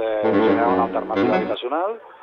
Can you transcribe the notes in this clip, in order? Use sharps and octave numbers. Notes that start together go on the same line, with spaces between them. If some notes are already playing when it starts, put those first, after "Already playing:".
A2
G2
A2
G2
F#2
G2
B2
F#3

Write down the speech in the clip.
eh, generar una alternativa habitacional,